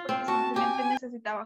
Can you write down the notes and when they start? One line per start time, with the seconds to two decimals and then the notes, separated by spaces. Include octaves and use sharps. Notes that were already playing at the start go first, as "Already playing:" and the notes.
Already playing: F4
0.09 C4
0.28 F#4 A5
0.56 G4 G#5